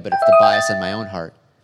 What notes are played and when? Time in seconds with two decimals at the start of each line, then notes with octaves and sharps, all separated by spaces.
0.12 G5
0.22 E5
0.32 D#6
0.43 G5
0.53 A6